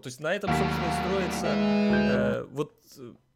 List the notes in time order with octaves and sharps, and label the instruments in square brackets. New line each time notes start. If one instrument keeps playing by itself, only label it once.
[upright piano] D#2 B6 [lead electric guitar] F#3 A3
[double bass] G#3 [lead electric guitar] B4 E5
[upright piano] D2 G6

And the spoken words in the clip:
То есть на этом, собственно, и строится э, вот